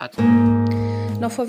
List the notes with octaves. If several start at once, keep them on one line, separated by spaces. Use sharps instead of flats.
G#2 A#3